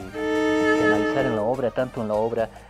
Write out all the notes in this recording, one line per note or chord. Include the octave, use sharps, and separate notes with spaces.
D#4 A4